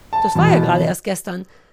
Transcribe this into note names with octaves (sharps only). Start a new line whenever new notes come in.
A5
E2 B2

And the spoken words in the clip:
Das war ja gerade erst gestern.